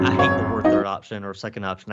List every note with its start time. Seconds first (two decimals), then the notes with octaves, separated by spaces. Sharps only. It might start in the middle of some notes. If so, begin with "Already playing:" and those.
Already playing: G#1 F#2 F#3 C#4
0.19 C#5
0.64 F#3 D#4 D#5